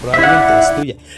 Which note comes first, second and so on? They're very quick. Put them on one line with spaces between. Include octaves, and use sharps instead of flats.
E5 E4 F#5 D5